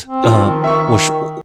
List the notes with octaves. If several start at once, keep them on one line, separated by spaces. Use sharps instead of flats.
C4
F3
D#3
D#3 E5 C#6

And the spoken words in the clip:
呃，我是我